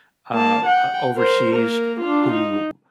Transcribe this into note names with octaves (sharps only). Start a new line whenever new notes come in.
A#3 A5
F#5 G5
A#4 C5
A#3 A#4
D4 F4
D#4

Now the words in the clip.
uh, overseas who